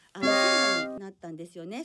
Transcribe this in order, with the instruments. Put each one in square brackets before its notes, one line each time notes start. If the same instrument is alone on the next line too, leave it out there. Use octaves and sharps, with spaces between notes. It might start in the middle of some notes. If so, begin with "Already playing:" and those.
[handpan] C4 G4 D#5 [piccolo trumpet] C#5 [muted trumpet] F5